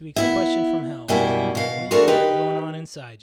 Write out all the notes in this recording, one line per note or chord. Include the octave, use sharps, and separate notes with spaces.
B3 E4 E5
F#2 B2 G3 A#3 E4 G#5
B2 F5
A3 D4 F#4 G#4 A#4 C5
D#4 G4 B4